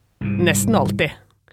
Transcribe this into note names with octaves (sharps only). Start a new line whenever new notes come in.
C2 G#2 C3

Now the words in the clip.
nesten alltid.